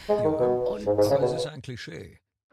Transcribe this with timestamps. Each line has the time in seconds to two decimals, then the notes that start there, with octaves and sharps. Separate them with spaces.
0.09 G#3
0.24 D#3
0.40 B2
0.86 G#2
0.98 G#2
1.10 C#3
1.22 B2